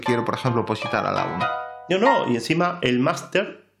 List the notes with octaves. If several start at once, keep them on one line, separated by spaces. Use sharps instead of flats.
F3 D5 A5
F3
D5 G#5
D3 D#3 E4
B4 D#5 F5 F#5
F5 A5 A#5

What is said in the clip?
quiero, por ejemplo, opositar a la 1? No, no. Y encima el máster